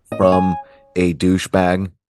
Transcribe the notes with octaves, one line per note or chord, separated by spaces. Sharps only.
D#5
C#5
G#5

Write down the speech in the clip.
from a douchebag